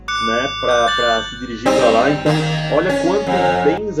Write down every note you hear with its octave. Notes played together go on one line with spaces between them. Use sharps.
D6 F#6 C#7
F#6 G6
F#6 A6 F#7
G3 C4 D#4
D#3 A#3
C#4
F2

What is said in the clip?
né, para se dirigir para lá. Então, olha quantos bens